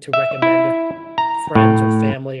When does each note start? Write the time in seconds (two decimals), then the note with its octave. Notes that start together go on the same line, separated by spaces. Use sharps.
0.13 E5
0.42 E4
1.18 A#5
1.55 A2